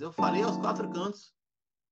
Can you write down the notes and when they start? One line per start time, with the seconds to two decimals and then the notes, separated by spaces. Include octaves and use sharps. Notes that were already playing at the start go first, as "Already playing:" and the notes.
0.18 D#3 F#3 A#3 C#4 E4 A5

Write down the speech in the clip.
Eu falei aos quatro cantos.